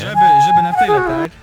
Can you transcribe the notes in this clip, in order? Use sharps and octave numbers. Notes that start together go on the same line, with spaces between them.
G#5
G#5
F#5
G#4
F#4
E4